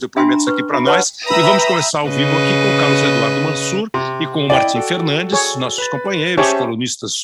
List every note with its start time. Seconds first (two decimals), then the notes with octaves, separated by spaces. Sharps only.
0.16 D4 E5 G5 G#5 B5 C6
0.32 A#5
0.47 B4 C#6
0.73 F#4 E5 A#5 B5
0.86 B4 C#5 E5 F#5 A5 C#6
1.26 B4 E5 G5 A#5 B5 D#6 E6
2.07 C#3 B4 D#5
3.94 C3
4.50 E4 D5 D#5 G5
4.76 F#4 A4
5.33 G#4 C#5
5.78 B4 B5 A6
6.37 C#4 G4 G#4 C5 C#5 E5 A5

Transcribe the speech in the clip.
depoimentos aqui para nós, e vamos começar ao vivo aqui com o Carlos Eduardo Mansur e com o Martim Fernandes, nossos companheiros, colunistas